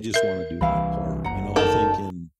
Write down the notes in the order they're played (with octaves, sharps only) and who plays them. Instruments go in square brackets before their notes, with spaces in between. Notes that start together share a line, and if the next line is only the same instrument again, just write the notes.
[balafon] A#4 E5
[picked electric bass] C2 E3 [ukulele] E4 F5 B5
[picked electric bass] F#1 [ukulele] F#5 A#5
[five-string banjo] D#3 A4